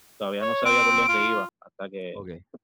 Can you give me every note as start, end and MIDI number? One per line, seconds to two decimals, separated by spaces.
0.42 0.64 73
0.65 1.04 60
0.65 1.26 98
1.09 1.45 65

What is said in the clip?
todavía no sabía por dónde iba hasta que